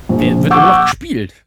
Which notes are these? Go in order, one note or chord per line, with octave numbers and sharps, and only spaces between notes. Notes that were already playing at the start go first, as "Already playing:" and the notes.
A#1
F#5 C#6 D6 E6 G6